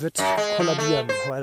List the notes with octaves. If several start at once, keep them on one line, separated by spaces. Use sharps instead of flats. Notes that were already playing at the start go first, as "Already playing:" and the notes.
F#2
G#3
F3
A3
C5